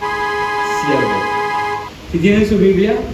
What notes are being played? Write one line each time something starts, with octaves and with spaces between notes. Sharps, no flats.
G#4 G#5 B5 C6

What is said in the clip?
Siervo. Si tienen su Biblia,